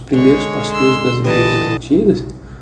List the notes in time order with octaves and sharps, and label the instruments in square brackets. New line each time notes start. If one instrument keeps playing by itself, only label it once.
[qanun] D3 [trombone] G#3 [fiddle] C#5
[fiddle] C6 E6
[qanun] D3 E3 [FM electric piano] G4 B4 D5 [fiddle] D#5 A5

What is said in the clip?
primeiros pastores das igrejas antigas,